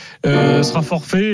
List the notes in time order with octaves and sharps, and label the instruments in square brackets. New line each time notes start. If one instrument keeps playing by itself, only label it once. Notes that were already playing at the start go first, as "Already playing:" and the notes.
[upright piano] B2 F#3 A#3 D4 F4